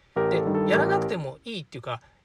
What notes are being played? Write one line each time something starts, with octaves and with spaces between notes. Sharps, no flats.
A1 G4 A#4
A4
G2 D#3 G3
A4
A1 G4 A#4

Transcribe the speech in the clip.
で、やらなくてもいいっていうか、